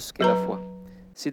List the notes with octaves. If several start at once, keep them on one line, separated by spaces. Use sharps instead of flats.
F#3 B4 A#5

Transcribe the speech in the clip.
ce qu'est la foi. C'est